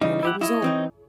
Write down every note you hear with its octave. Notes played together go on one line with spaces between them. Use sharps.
C#3 G3 D#4
E4 G4 F#5
E4 C#5 D#5
E3 C4 D#4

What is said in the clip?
Nun ebenso.